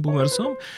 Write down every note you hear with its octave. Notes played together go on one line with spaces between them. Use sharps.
C#5
C5
B4
C5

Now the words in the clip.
boomersom,